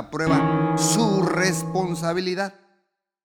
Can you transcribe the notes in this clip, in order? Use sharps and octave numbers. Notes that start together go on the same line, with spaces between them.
D#3 E3 C#4